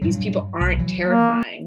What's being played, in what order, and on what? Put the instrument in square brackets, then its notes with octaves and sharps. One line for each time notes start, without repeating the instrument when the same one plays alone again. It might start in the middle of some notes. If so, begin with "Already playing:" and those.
[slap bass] G2 A#2 F#3
B1
E3 F#3
[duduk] A#3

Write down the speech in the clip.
These people aren't terrifying.